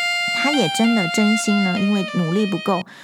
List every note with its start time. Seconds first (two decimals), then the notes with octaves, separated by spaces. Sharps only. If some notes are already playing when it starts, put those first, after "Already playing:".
Already playing: F5
0.53 G5
0.84 F5
1.45 F5
1.77 D#5
2.08 D5
2.39 D#5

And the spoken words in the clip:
他也真的真心呢，因为努力不够，